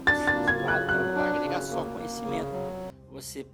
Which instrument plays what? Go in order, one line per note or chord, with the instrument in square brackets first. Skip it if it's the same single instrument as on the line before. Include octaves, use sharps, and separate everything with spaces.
[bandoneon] D4 [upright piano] A6
[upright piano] A6
[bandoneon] A#3
[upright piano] G#6
[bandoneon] C#3
[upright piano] F#6
[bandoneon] F#3 [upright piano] F#6
[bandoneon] D4
C#3
A#3
A#3
C#3
F#3